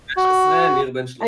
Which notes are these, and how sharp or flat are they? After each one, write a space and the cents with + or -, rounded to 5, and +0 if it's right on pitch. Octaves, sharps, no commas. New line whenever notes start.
F#4 +15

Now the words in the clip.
16, ניר בן 34.